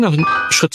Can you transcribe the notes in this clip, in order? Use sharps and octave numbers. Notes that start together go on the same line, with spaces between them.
D6 D#6 F#6 G6 D#7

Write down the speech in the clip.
noch einen Schritt